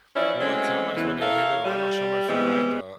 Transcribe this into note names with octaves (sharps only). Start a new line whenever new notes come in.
E3 F3 C#4 E4 D5
F#3 G#3 A3 C4 C#4
E2 E3
A4 A#4 C#5 E5 F5
G3
C3 E3 G3 G#3 B3